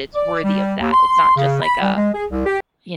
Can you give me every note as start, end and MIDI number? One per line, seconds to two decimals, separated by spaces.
0.15 0.44 74
0.44 0.75 55
0.81 0.91 39
0.93 1.36 84
1.36 1.58 49
1.62 1.78 83
1.81 1.91 55
1.96 2.10 56
2.14 2.25 68
2.31 2.45 36
2.46 2.58 67